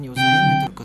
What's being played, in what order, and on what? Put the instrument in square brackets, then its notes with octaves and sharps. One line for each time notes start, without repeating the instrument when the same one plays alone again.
[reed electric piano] C3 [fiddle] G5
[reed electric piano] D3
C3